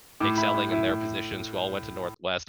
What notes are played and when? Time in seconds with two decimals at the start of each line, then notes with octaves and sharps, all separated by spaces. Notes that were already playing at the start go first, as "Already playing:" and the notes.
0.20 A2 D6
0.38 E4 B5
0.54 A2
0.72 E4
0.89 A2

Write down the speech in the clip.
excelling in their positions who all went to Northwest.